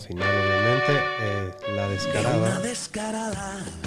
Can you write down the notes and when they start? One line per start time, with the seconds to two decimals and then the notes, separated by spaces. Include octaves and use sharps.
0.19 F#4 D5
1.64 C#5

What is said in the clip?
final, obviamente. Eh, la Una descarada, descarada